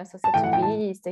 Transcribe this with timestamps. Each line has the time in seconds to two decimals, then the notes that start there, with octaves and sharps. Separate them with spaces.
0.24 A5
0.34 A2 E3 G5
0.44 F#5
0.53 G5
0.62 A5